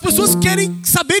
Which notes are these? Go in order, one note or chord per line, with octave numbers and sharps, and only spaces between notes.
G#2
A#3
F3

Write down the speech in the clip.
pessoas querem saber